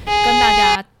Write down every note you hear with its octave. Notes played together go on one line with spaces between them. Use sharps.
G#4